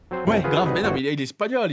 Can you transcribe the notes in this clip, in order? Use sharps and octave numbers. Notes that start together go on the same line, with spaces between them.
F#3 C4 C5
C2 F#2
F4 F#4 G#4 B4
C2 F#3 D#4 B4
G1 F#4 C5 C#5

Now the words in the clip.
Ouais, grave. Mais non, mais il est, il est espagnol.